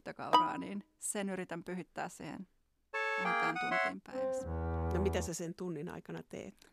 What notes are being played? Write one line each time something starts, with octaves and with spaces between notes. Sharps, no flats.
D#4 B5
A4 C#5 A5
A#3 G#4 G5
F#5 D#6
C#5 E5 F#5 C6
C4
E2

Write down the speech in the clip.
kauraa, niin sen yritän pyhittää siihen vähintään tuntiin päivässä. No mitä sä sen tunnin aikana teet?